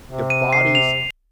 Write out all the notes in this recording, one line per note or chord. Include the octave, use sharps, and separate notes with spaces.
C3
D#7
C7
F7